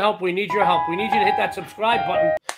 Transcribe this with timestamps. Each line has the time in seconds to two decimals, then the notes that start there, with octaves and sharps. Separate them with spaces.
0.50 B5
0.61 G#5
0.73 B5
0.99 G5
1.12 G#5
1.24 G5
1.93 G5
1.98 F5
2.14 D#5